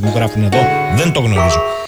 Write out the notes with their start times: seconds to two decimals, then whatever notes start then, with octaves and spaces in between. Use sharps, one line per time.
0.03 D#4 F4 G#4
0.52 A2 D3 G#3 F#4
1.36 G#4 A#4 E5 G5 A#5 C#6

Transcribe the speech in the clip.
Μου γράφουν εδώ, δεν το γνωρίζω.